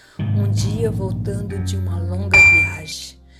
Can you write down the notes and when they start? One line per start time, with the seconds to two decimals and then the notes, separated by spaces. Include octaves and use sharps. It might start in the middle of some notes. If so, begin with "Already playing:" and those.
0.19 G#2 C3 D#3
0.57 A#1 G#2 D#3
1.49 F#2
2.34 D7